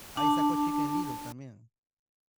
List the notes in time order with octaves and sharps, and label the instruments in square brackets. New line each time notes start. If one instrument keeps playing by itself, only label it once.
[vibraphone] D4 A5